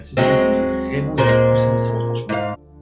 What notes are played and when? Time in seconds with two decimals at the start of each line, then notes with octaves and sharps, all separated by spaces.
0.17 F#3 G#3 C4
1.18 A#2 G#3 C4
2.29 G#2 F5